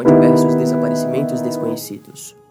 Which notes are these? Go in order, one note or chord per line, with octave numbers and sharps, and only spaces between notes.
D#3 B3 D#4 E4 G4 B4